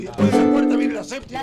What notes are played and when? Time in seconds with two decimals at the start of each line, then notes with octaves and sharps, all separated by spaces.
0.18 G#2 D#3 G3 G#3 D4
0.32 B3 D4 E4 A4 A#4 C5